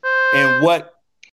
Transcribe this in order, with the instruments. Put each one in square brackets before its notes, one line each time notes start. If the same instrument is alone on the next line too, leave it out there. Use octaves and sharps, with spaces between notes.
[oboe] C5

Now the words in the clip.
and what